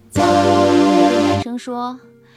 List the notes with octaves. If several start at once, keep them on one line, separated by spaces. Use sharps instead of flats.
G2 D4 F4